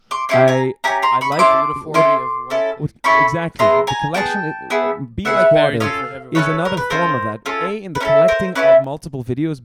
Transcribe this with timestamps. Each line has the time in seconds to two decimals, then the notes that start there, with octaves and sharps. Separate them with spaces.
0.11 C6 D6
0.29 C#4 E4 G4 C6 D6
0.48 G#5 A#5
0.84 C#4 E4 G4 G#5 A#5
1.02 A#5 C6
1.21 B5 C#6
1.32 D#6
1.39 C#4 E4 A4 C6 D6
1.94 C#4 E4 A4 C6 D6
2.50 C#4 E4 A4
3.04 C#4 E4 A4 B5 C#6
3.59 B3 E4 G#4 A#5 C6
3.87 G#5 A#5
4.14 B3 E4 G#4 G5 A5
4.70 B3 E4 G#4
5.25 B3 E4 G#4 E5 F#5
5.80 C#4 F4 A4 D#5 F5
6.35 C#4 F4 A4 B4 C#5
6.65 A#4
6.77 B4
6.90 C#4 F4 A4 A#4 C5
7.46 C#4 F4 A4
7.95 B4
8.00 C#4 E4 A4 A#4
8.28 A#4 C5
8.55 C#4 E4 A4 B4 C#5